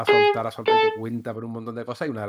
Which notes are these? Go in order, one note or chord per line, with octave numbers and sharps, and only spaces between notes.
G#4
A4